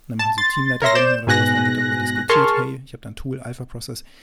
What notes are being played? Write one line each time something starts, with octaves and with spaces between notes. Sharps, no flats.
A5
C6 A6
A#4 C#5 E5 C6 A#6
C5 D5 G6 E7
G#2 B2 G#5 F#6 A#6
G#4 A#4 A5 C6 C#6 F6